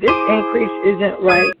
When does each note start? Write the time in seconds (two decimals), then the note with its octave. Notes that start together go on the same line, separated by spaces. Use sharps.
0.08 E4 G#4 C5 D6 D#7
1.29 G#3 C#5 D#6 G#6 D#7